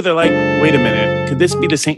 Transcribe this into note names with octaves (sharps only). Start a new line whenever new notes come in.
F#1 F3 G#3 D4 A4
G#4